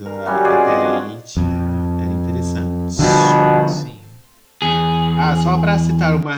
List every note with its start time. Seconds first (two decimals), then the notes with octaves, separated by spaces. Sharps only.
0.06 A#4
0.26 F#3 G3 C#4 F#4
0.44 F4 G#4 D5 D#5
0.65 C4 D5 D#5
0.81 F3 F#4
1.37 F2
2.99 G2 B2 D3 F3
4.62 E2 G#4